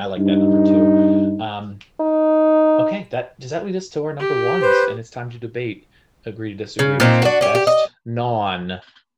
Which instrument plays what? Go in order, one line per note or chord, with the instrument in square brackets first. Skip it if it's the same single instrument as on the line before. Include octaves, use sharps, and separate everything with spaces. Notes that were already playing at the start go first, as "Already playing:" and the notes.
[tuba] G2 [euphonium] D#4
[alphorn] D#4
[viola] G4
[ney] B4 [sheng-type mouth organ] C5
[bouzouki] C#3
A#2 C4 D#4
D4 F#4
C#4 G4
G4
D#5